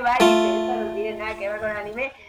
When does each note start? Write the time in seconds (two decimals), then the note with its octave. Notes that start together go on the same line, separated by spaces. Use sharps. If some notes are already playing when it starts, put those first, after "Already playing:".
0.20 A3 F4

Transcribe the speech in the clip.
va y dice, esto no tiene nada que ver con anime,